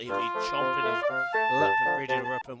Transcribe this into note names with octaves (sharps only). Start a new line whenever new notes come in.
G2 F4
F3 A3
C3
A3
D5
C3 F5
A3 A5
G2
D3 F3
C3 A5
A5